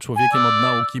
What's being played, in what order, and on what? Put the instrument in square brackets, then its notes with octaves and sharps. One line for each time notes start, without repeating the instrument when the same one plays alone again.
[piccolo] G#5
[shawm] D5 [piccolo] E6